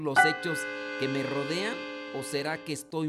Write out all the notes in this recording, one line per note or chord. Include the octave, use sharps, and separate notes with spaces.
D4 G#4 C5 F#5 G5 D6 F#6 B6